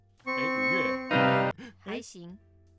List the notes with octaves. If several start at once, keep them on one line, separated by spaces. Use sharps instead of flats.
C4 C#6
C3 G3 D#4 B4 F5